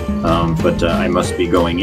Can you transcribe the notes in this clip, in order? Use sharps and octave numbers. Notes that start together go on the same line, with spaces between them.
G#3
A1
E3
G#3
A1
G#3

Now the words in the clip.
Um, but uh, I must be going.